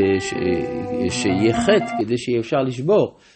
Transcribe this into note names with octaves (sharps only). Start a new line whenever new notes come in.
G4
B3
B2
F5
A#3
F5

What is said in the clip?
ש... אה, שיהיה חטא כדי שיהיה אפשר לשבור